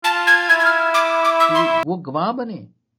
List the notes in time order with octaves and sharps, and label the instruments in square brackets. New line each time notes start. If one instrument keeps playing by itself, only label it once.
[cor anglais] F4 [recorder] A5
[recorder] G#6
[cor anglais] E4 [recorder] G#6
[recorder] G#6
F6
D6
D6
E6
C6